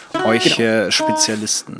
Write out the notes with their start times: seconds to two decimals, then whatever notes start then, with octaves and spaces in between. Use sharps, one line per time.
0.14 E4
0.19 F#4
0.99 D#4